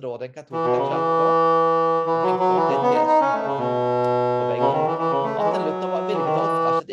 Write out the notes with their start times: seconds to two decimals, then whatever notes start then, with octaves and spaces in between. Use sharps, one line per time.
0.53 E3
0.65 B2
0.77 C#3
0.90 E3
2.06 E3
2.22 F#3
2.39 F#3
2.56 E3
2.69 C#3
2.82 B3
2.95 D#4
3.07 D#4
3.21 C#4
3.33 A3
3.46 C#3
3.58 B2
4.60 C#3
4.73 D#3
4.86 E3
4.98 E3
5.11 C#3
5.23 A3
5.37 G#3
5.45 E3
5.49 F#3
6.13 E3
6.24 D#3
6.35 E3